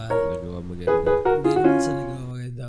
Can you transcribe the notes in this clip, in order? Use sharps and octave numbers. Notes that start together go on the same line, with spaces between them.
A#4 C#5
G#4 B4
G#4 B4
F#4 A#4
F4 G#4
F#4
C#4 F4